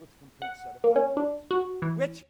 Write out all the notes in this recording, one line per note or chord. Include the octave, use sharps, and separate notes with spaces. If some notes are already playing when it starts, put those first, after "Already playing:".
F#5
A#3
C#4
D4
F#4
E3